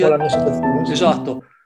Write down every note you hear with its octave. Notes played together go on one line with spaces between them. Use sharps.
G5
E2 E5
C3 A5